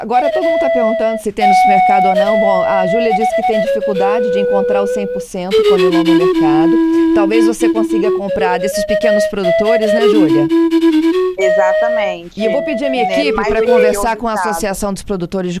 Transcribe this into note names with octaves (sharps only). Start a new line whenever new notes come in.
F#5
E5
D#5
E5
F#5
D#5
E5
F#5
F#5
E5
F#5
E5
C#5
C#5
B4
A4
G#4
F#4
E4
E4
F#4
E4
E4
E4
E4
E4
F#4
C#5
A4
B4
C#5
D#5
D#5
D#5
E5
E5
E5
D#5
G#4
D#4
E4
E4
E4
E4
D#4
E4
F#4
D#5
E5
E5
F#5
E5
A4
G#4
A4
B4